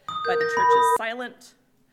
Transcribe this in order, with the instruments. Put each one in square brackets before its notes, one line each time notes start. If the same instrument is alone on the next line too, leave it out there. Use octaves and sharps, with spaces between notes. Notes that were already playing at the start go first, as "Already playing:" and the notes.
[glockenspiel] D#6
[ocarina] A#4 [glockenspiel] G6
[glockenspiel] A#6
B5
D#6